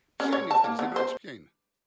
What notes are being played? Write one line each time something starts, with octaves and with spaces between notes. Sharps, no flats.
C#4
C#5
A5
A#3
B3
C5